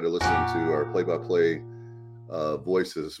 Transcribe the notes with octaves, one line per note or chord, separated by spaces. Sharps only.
F2 A#2 F#4 G4 G#5 D6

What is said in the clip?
to listen to our play-by-play uh, voices.